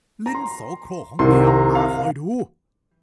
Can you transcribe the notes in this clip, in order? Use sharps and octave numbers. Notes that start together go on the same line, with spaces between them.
A#5
C6
C2 C3 D#3 C6
A#5
F5